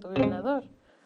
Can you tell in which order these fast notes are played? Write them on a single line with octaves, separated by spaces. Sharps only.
C#3 C4 G#3